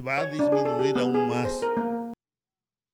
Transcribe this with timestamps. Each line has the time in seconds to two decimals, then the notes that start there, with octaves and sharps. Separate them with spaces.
0.18 C#5
0.39 D4
0.52 G#4
0.65 A4
0.79 G4
0.96 B3
1.14 G#4
1.32 A4
1.45 C5
1.62 A#4
1.77 A#3